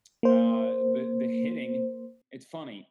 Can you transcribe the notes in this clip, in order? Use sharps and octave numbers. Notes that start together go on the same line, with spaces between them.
A#3 C5